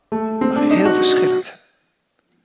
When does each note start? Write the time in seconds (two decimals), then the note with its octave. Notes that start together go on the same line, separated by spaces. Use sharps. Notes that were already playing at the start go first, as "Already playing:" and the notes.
0.12 A3
0.41 C4
0.56 D4
0.71 D#4
0.85 F#4